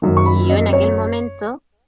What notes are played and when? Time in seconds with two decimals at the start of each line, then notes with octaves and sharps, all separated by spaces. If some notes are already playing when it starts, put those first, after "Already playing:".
0.02 F#1 F#2 D#3
0.17 C#6
0.26 B5
0.49 D#5
0.73 C#5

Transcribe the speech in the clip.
Y yo en aquel momento